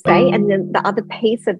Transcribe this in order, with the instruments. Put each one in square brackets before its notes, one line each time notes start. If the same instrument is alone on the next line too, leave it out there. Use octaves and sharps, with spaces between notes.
[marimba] D#3 G3 F4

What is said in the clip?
say. And then the other piece of